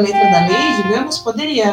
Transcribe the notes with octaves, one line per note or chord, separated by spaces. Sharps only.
G4
F4